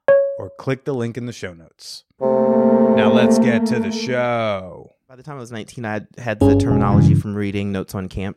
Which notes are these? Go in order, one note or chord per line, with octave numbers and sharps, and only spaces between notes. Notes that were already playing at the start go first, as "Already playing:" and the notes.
C#5
C3 A3 A#3
G1 G2 C#4 G#4
F1 B2 G#3
G2 C#3 E3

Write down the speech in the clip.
or click the link in the show notes. Now let's get to the show. By the time I was 19, I had the terminology from reading Notes on Camp